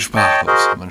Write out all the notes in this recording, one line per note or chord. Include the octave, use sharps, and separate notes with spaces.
C#5 D#5 G5 A5
F#4 G#4 A#4 C5 D#5